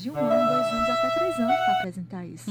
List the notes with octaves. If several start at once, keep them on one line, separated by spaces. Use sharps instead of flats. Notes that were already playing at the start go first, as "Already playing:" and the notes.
D3
E5
F#5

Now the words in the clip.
de um ano, dois anos, até três anos para apresentar isso.